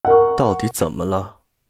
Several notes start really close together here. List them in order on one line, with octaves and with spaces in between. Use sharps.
F#5 A#4 C#6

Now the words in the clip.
到底怎么了，